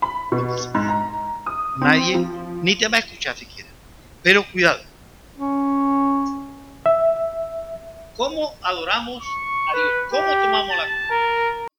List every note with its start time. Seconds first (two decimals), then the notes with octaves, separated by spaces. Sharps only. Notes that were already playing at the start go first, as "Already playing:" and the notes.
0.02 B5
0.32 B2
0.75 G#2
0.88 A#5
1.46 D#6
1.82 C4
2.14 F3
5.38 C#4
6.86 E5
9.21 C#6
9.73 B4
10.13 G4
10.71 A5
11.10 A#4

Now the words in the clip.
no pasa nada. Nadie ni te va a escuchar siquiera. Pero cuidado. ¿Cómo adoramos a Dios? ¿Cómo tomamos la cruz?